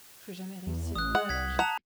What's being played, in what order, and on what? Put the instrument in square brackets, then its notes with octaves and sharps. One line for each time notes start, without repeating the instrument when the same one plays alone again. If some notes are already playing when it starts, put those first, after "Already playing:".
[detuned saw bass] E2
[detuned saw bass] A1 [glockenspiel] D#6 F#6
[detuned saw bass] G#3 [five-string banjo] F#5 [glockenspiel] F#7
[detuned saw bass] C2 [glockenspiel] G#6 B6
[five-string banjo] F#5 [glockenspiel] A5 A#5 F7